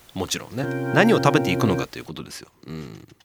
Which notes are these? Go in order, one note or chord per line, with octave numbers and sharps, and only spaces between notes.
C3 C#4 F4 A#4 G5